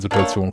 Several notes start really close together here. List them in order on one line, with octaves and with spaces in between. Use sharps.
D4 A#3 A3 C#5